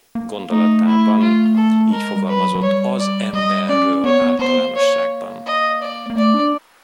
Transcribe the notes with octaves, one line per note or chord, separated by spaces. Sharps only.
A#3
A3 D#4
E4
F4
A4
G#3 A#4
G3
B4
F#3
F#3
G3 C#5
D5
G3 D#5
C#4 D5
B3 C#5
B3
B3 C5
A#3
C#5
D#5
D5
A#3
A3 D5
D4